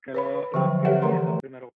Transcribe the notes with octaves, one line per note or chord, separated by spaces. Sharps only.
B4 C#5 B5
D3 F3 F#3 G5
G4 A4 B4 C#5 E5 F#5
E3 A3 A#4 A#5 C6